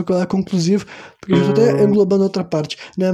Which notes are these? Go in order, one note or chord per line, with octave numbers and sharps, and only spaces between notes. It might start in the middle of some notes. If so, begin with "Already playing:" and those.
C#3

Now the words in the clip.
aquilo é conclusivo, porque eu já estou até englobando outra parte, né?